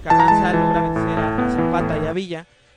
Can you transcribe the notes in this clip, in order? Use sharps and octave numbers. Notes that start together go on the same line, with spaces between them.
E3 A5
A#5
G#3 A5
E3
E3
A2
A2
B3
E3
A2